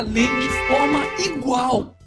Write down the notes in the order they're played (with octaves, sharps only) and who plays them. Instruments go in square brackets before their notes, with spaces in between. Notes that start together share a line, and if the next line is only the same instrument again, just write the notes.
[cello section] G4 A4 C5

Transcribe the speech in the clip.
lei de forma igual.